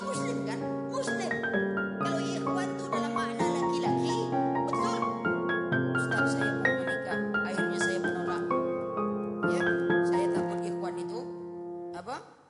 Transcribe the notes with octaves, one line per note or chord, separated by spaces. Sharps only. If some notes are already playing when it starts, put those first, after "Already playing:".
Already playing: G3 A#3 C#6 F6
C#3
C#4
A#3 G#6
A#6
G6
G3 G#6
F6
C#3 D#6
C#4 C#6
A#3 C#6
C#6
F3 A#5
A#5
C3 G#5
A#5
C#4 G5
A#5
C#6
A#3 C6
C#6
F3 F6
G#6
C3 G6
F6
G6
C#4 F6
G#6
C4 A#6
G#6
G#3 G#6
F6
F3 G#6
G#6
F3 G6
D#6
C4 C#6
G#3 D#6
F3 F6
G#6
G6
F3 G#6
A#5
F3